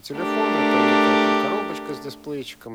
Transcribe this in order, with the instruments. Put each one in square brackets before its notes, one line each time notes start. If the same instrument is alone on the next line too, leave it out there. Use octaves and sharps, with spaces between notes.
[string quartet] A3 D4 G4 A#4